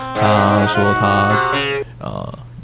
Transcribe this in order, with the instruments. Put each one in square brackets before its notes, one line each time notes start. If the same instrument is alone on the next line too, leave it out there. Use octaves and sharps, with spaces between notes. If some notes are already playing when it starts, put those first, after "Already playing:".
Already playing: [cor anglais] C4
[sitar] G#2
[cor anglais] C#4
D#4
F4
F#4
[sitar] C3
C#3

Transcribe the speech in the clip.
他说他呃